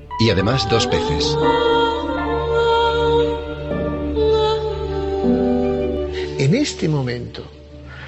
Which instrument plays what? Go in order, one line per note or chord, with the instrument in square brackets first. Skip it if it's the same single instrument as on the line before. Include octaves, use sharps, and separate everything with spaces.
[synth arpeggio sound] B5
D2 G4
B3
F2 D3
C#4 E4 B4 D5 A#5 B5
F5 A5 C6
[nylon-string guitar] D5
B3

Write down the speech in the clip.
y además dos peces. En este momento,